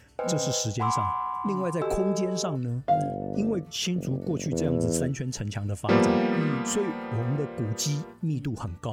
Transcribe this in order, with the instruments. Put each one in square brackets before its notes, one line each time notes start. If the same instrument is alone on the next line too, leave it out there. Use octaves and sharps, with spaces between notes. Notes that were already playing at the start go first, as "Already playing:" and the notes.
[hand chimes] B4 C5 D#5 G5 G#5
F#5 G#5 B5 C6 D6 E6
F#4 G4 A4 D#5 G#5 E6
[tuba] G1 [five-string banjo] F5
[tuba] F#1
E2
[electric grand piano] F3 G3 A#3 B3